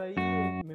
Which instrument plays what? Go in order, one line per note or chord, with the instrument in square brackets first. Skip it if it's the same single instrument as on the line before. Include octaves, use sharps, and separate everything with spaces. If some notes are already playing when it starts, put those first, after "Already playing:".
[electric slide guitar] F#2 F#4